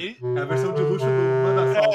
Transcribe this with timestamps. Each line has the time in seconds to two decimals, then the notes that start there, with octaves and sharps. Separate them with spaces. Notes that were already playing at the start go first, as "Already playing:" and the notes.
0.20 B2
0.47 C3
0.72 D3
0.99 C3